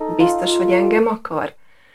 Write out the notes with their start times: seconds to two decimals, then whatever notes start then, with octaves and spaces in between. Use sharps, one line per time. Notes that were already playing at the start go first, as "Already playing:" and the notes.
Already playing: D#4 A4
0.20 F4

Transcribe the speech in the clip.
Biztos, hogy engem akar?